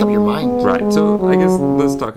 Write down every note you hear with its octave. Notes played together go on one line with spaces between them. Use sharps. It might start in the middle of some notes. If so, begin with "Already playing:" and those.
Already playing: G#3
B3
G#3
F#3
C#3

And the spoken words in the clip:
up your mind. Right. So I guess let's talk